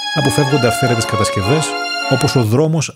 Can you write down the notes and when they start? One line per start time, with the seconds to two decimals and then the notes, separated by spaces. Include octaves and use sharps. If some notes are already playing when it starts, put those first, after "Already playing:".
Already playing: G#5 G#6
0.22 D4 F#4 A4
0.52 F5 F6
0.81 A3 C#4 F4 G#4
1.12 C#5 C#6
1.41 B3 D4 F4 G#4 F5 F6
1.71 F5 F6
2.01 A3 C#4 F#4